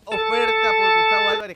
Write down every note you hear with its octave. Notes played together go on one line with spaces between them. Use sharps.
A4 A5